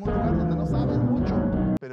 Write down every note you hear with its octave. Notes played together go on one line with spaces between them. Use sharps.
G#1 G#3 A#3
D2 E3 F3
C2 C3 D4
F2 A#2 B3 D4
G1 D#2 G#2 F#3
B1 D#3